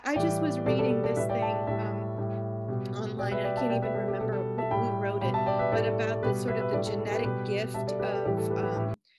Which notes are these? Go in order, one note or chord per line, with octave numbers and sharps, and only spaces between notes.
A2 E3 G3 D5 G5
B2 G3 A4 D5
A4 D5
A4
A4 D5
A2 G3 B4 E5
D5 G5
E5 A5
A2 G3 E5 A5
A2 G3
B2 G3
B2 G3 D5 G5
B4 E5
D5 G5
E5 A5
B2 G3 D5 G5
B4 E5
A4
G4
B2 G3 A4
A4
E5 A5
A2 G3 G5 B5
B2 G3 G5 B5
E5 A5
D5 G5
B4 E5
A2 G3 A4 D5
B2 G3 G4 B4
B4 E5
B4 E5
A2 G3 A4 D5
A4
A4
G4 B4
B2 G3 G4 B4
B2 G3 E5 A5
A4 D5
G4 B4
A4
A2 E3 G3 G4
A4
G4 B4
G4 B4
A2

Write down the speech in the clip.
I, I, just was reading this thing um, online and i can't even remember who, who, wrote it but about the sort of the genetic gift of um,